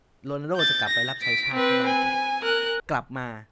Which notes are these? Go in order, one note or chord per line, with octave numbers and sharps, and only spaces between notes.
G6 A6
A#6
B6 D7
C4 B4
G#5
A#4 F#6